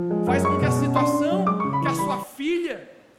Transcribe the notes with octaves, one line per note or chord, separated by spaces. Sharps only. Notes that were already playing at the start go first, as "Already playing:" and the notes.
Already playing: F3
G#3
F#2
G#3 C#6
B2
C#4
D4 C6
D4
F#3
G#3 D6
C#6
C#3
B5
E3 C#6
G3 B5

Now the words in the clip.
faz com que a situação que a sua filha